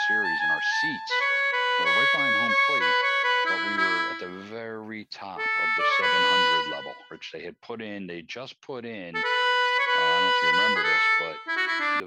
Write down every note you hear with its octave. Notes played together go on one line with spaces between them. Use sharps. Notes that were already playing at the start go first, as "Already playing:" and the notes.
Already playing: G#5
A5
G#5
G#5
A5
B4
C#5
B4
C#5
C#5
C#5
B4
C#5
B4
E4
E4
A4
D5
C#5
B4
A4
B4
C#5
B4
B4
G#4
A4
E4
F#4
E4
D4